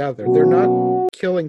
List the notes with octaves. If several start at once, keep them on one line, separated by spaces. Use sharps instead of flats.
B2 F#3 A#3 C#4 F#4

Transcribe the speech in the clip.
other. They're not killing